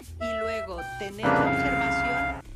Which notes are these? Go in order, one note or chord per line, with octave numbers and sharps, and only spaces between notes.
E5
G5
C2 F2 C#3 A#3 D4 B4
F5